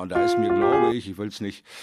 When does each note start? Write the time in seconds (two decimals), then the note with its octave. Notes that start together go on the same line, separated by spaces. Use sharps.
0.15 F4
0.50 F4
0.62 G4
0.72 G#4